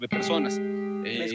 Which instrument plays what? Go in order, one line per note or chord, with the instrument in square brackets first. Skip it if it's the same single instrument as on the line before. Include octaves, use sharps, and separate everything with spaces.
[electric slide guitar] G#3 G4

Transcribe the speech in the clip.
de personas. Es